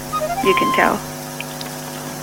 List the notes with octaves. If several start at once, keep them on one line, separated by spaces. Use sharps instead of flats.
D#6
D#5
F5
G5
C6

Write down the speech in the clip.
You can tell.